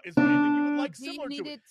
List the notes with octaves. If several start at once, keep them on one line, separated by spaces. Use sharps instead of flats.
D4